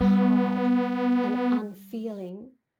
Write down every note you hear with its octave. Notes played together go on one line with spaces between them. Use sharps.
G3 B3